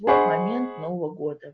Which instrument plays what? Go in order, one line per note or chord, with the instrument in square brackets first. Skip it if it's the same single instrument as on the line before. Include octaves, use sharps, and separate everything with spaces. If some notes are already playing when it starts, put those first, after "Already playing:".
[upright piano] G#4 C5 D#5 F#5 B5 C#6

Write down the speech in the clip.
Вот момент Нового года.